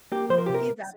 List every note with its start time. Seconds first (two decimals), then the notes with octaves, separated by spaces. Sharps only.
0.12 A#3 G4
0.30 F3 C5
0.38 A#4
0.46 C3 G4
0.54 A#4